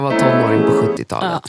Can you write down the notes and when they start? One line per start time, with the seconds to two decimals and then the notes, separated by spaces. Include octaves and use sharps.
0.10 A3 B3 C#4 E4 C5 D#5 A#5
0.57 E3 C#4 G4 G#4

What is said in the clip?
var tonåring på 70-talet.